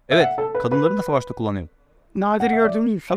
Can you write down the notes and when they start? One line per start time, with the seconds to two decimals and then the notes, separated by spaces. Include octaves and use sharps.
0.11 E5
0.20 F#5
0.38 A4
0.55 B4
0.72 B4
2.40 F#5
2.53 E5
2.64 D5